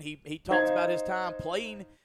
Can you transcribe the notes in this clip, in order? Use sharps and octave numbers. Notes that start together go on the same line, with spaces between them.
D#4 C5 F5 G#6